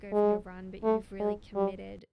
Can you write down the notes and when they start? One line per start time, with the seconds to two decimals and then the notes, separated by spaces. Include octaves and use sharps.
0.12 G#3
0.83 A3
1.20 G#3
1.55 G3